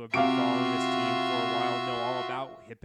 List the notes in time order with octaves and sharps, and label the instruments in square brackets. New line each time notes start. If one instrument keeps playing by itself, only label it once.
[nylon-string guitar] C3 [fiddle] F4 E5 [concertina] F#4 [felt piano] F5 D6 D7